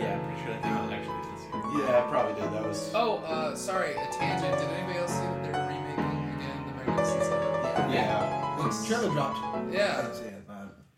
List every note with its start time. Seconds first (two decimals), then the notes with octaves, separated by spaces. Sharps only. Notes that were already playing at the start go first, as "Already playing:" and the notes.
Already playing: F#2 C#3 E3 A3 A5
0.63 F#2 E3 A3 G#5
1.08 B5
1.52 A2 G#3 B5
1.64 C#6
1.75 D6
1.86 C#6
1.93 B5
1.97 A5
2.19 D5
2.41 G#2 E5
2.44 E3 G#3
2.63 D5
2.75 C#5
3.30 B2 F#3 A3
3.75 D5
3.97 A5
4.11 A5
4.20 F#2 C#3 E3 G#5
4.30 F#5
4.42 C#5
4.52 D5
5.08 F#2 C#3 F#3 A3
5.54 F#5
5.98 E2 D3 G#3
6.86 F#2 E3 G#3
6.98 D5
7.08 C#5
7.20 D5
7.32 D5
7.42 C#5
7.54 D5
7.64 E5
7.76 F#2 C#3 E3 G#3 F#5
7.98 A5
8.09 G#5
8.20 E5
8.31 G#5
8.43 B5
8.60 C#6
8.64 A2 G#3 D6
9.09 B5
9.20 C#6
9.31 B5
9.43 G#5
9.53 B2 F#3 A3 E5
9.76 D5
9.98 D5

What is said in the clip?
Yeah, I'm pretty sure that came out Oh. actually this year. Yeah, it probably did. That was. Oh, uh, sorry, a tangent. Did anybody else see that they're remaking again the Magnificent Seven? yeah. Yeah. The Looks- trailer dropped. I Yeah, didn't see it, but-